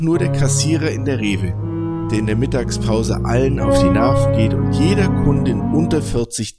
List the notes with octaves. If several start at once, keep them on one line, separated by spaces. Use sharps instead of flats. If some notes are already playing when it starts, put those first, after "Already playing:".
G#1 G#2 C#3
C#3
D#3
E3
B1 A#2
G#3
C#4
G#1 F#2 C#3
B3
A#3